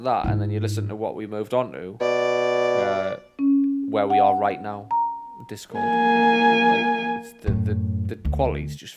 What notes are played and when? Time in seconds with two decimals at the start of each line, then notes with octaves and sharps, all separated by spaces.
0.24 G#2 E4
2.01 B2 D5
3.39 C#4
4.10 F#5
4.91 A#5
5.75 A#3 G#5
7.46 F#2 A2
8.25 D2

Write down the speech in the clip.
that, and then you listen to what we moved on to, uh, where we are right now, Discord, like it's the the the quality is just